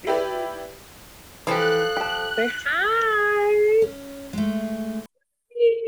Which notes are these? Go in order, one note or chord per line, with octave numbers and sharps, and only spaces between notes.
E4 G4 B4 D5
E3 F3 G4 A4 F#6
G4 A5
C#4
G#3 A3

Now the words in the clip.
say hi